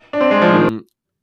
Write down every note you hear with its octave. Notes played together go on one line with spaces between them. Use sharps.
D4
C4
G#3
F3
D#3